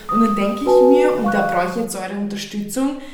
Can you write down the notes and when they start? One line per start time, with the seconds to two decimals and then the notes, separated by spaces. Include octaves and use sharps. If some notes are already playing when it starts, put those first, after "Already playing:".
0.09 D#6
0.66 F#4 B4 G#5 A5
1.24 F5 C#6 F#6